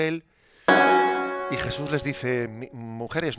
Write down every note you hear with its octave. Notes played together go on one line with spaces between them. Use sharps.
C#4 F#4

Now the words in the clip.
él, y Jesús les dice, mujeres,